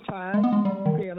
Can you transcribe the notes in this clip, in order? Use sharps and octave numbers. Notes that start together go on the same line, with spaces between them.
G#3
B3
G#3
G3
D#3